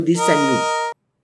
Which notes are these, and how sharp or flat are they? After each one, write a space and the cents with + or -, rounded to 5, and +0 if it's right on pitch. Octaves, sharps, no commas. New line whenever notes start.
A#4 +0 D#5 +0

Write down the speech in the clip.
this and you